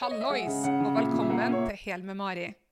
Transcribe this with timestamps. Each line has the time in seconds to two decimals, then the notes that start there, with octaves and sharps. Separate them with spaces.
0.01 C#5
0.11 D#5
0.21 E5
0.30 G#3 F#5
0.47 C#3
0.64 C#3 F#5
0.80 C#3
0.97 A#2 E5
1.13 A#2
1.22 E5
1.30 A#3 F#5
1.41 E5
1.47 A#3
1.52 C#5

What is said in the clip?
Hallois, og velkommen til Hel med Mari.